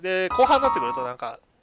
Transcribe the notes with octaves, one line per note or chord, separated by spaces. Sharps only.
B5 D#6
E6
D#6
A#5 C#6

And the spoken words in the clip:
で後半になってくるとなんか